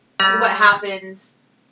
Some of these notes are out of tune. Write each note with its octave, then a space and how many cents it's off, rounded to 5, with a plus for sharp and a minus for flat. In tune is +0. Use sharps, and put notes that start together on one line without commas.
G3 -35 A#5 +40